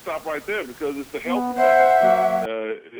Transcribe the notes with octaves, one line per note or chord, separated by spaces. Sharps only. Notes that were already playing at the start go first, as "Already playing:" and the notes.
B3
C5 E5 F#5
F#3 A#3